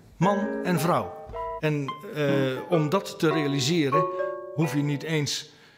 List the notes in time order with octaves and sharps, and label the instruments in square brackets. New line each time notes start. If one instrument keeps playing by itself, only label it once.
[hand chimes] A3 A#4 C#5 A#5 G6 G#6
C#4 G#4
A4 D#5 G5
A#4 E5 B5
[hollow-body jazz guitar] C6
[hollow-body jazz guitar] F3 F#3 G#3 [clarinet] D#4
[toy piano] D#4
A4 C5 G5 D6
F#4 G4 E5 F#5 B5
F4 F#4 C#5 A5 C#6
D5
B4 F5 G5 A5 B5